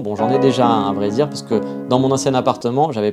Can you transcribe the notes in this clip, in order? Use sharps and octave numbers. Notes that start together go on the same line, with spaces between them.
C#3 G#3 C#4 C#5 F#5
B4 D#5
C#5
C#3 G#3 C#4
C#3 G#3 C#4
C#3 G#3 C#4 B4
F#2 F#3 D#4
F#3 D#4